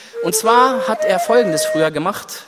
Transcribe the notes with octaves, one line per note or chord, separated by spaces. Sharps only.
A#4
A4
A#4
C5
F5
D#5
F5
D#5